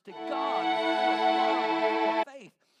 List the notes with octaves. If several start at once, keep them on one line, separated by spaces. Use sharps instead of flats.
A3 E4 A4 F#5